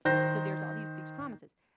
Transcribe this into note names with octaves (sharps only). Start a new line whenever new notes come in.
D#3 C5 G6 A#6